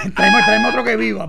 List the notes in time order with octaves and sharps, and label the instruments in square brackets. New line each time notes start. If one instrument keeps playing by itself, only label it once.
[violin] G#5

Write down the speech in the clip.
tráeme, tráeme otro que viva.